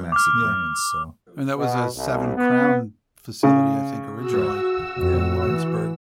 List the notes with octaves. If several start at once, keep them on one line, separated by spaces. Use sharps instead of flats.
D6 F6
B2
C2
B3
C#3
F#4 E6
F2
E3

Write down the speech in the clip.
massive Yeah. brands. So And that was a Seven Crown facility, I think, originally yeah, in Lawrenceburg.